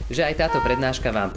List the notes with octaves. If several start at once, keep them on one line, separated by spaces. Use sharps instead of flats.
A#4